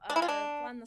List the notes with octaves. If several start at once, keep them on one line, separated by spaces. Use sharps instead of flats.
D4
E4
F4
D4